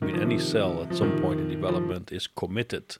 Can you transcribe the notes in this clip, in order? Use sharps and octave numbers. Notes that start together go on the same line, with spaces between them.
D#3
F3
C3
F3
D#3
F3